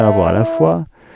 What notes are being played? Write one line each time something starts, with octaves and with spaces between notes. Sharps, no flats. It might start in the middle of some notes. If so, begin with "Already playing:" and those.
Already playing: A3
E4